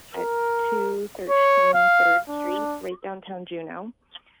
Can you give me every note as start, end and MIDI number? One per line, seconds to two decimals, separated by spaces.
0.15 0.94 70
1.30 1.74 73
1.74 2.19 77
2.29 2.78 62